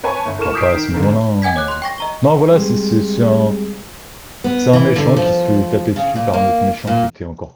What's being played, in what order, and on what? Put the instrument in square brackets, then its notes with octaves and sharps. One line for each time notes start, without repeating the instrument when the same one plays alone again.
[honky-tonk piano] B4 C#5 G#5 A5 C#6
G1
A2 A4 A#4 C#6 F6 E7
D6 D#6 G6 B6 C7 D7
D#3
F1 G#2 D3
[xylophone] D#5 F#5 G#5 G#6 B6
C#5 D6 F#6
C6 F#6
G5 C#6 A#6
D#5 A#5 G7
[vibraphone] G3 G#3 C4 G4 G#4
[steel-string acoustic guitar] B3
E3
D3
F3
C#3
A#2
A#3
A#2